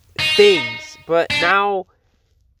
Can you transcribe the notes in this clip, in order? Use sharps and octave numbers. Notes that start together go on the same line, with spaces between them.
D#4
D4